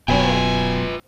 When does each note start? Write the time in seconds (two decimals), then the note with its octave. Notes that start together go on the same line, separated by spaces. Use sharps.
0.08 D1 F#2 B2 F4 B4 G5 G#5